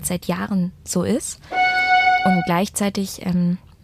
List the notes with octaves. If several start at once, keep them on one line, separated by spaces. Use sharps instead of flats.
F#5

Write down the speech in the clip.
es seit Jahren so ist. Und gleichzeitig ähm,